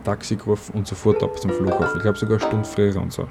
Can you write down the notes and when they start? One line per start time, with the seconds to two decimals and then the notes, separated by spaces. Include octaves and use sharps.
1.12 G#4 A4 B4 A5
1.48 F3 D4 F4 B4
1.67 G#3 G4 A#4 C5
1.82 D4 F#4 A4 D#5 B5 F6
2.41 D3 G3 A#3 C#4 D#4 E4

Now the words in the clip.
Taxi gerufen und sofort ab zum Flughafen. Ich glaube sogar eine Stunde früher und so.